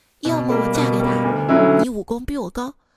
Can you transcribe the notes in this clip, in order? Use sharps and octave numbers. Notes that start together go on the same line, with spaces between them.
B2
G3 A#3
B2
G3 A#3
D2
D3 F#3 C#4 E4